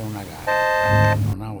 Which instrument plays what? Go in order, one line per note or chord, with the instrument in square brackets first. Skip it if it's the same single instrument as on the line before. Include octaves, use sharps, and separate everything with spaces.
[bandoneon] C5 D#5 A5
[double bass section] G#1 D2